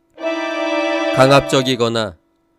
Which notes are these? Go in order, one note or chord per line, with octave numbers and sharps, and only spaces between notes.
D#4 E4 D5 E5 G5 D6